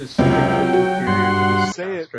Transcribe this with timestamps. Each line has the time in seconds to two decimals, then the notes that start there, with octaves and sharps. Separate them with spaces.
0.18 C#2 C3 F#3 G5
0.73 F#4
1.07 G2 F#5 C6